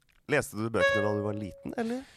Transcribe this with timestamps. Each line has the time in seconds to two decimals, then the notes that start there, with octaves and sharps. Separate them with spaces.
0.80 C#5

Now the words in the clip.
Leste du bøkene da du var liten, eller?